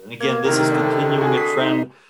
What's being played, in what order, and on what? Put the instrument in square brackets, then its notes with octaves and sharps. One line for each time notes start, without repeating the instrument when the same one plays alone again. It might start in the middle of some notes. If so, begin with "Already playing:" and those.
[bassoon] A#3 [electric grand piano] G#6
[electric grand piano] A2 C3 D#3 [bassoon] A#4
[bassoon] D3
[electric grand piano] F#4 G#4 G#5
D#6 B6 C7
D#4 D#5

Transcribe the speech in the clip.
And again, this is continuing a trend